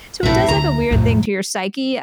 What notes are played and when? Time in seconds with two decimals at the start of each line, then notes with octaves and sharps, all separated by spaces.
0.23 A#1 F#2 A2 C3 E5
0.48 D2 A#5
0.91 F2 A2 C3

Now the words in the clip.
So it does like a weird thing to your psyche.